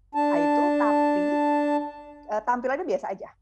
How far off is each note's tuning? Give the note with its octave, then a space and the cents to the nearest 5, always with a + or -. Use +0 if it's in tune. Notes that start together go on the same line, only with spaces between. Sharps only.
D4 -5 A5 +0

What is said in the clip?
ah, itu tapi eh, tampilannya biasa aja.